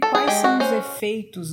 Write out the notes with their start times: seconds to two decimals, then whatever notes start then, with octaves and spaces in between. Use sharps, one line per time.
0.02 A4
0.15 G#4
0.28 G#3 G4
0.44 F#4
0.60 C#4 C5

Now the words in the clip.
quais são os efeitos